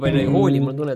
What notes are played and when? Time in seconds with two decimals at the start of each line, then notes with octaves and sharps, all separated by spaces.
0.05 D#3
0.13 C#3
0.20 G2
0.27 C#3